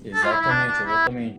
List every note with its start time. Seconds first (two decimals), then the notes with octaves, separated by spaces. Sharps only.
0.14 A4
0.23 F4
0.31 E4
0.41 E4
0.49 D4
0.67 D4
0.85 E4